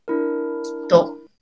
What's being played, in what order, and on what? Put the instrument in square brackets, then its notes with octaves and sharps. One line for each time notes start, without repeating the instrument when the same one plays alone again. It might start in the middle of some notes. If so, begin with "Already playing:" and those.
[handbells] D4 E4 A#4